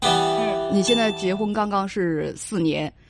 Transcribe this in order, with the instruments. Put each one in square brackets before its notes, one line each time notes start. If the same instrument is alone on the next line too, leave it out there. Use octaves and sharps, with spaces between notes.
[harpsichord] E3 G3 B3 G5
A5